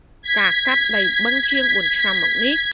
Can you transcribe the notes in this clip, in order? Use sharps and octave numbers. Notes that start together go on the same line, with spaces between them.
G#6 B6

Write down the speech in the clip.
ការកាត់ដីបឹងជាង4ឆ្នាំមកនេះ